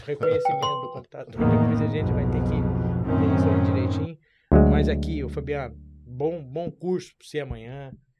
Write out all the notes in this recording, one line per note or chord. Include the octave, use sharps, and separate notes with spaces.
B4
G5
C6
F#1 E2 A2 D#3 A#3 B3
B1 F2 G#2 B2
F#2 A2 D#3 C4 C#4
D2 F#3 G#3